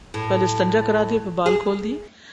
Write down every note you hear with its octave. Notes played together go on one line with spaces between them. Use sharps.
A2
G#4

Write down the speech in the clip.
پہلے استنجا کرا دیے، پھر بال کھول دیے۔